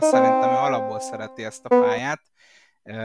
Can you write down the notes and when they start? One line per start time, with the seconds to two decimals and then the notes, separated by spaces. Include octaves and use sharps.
0.02 D#4
0.13 C4
1.71 B3